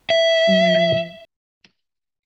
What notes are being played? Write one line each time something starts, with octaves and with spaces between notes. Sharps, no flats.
E5